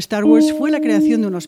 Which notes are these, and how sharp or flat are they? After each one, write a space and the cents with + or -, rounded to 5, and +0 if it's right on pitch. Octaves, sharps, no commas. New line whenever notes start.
D#4 -20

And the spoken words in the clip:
Star Wars fue la creación de unos